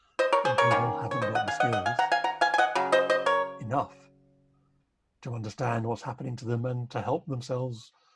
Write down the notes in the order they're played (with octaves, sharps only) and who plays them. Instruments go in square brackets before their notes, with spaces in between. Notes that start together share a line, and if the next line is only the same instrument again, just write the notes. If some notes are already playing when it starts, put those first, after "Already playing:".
[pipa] C5 D#5
A#4 C#5
G#4 C5
A#4 C#5
D#3 A#3 C#4
C#5
C5 D#5
D#5 F#5
F5 G#5
D#5 F#5
D#5 F#5
F5 G#5
F#5 A#5
F5 G#5
F#5 A#5
F5 G#5
G#5
D#5 F#5
C#3 F#3
C5 D#5
C5 D#5
A#4 C#5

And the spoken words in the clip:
and people haven't got the skills enough to understand what's happening to them and to help themselves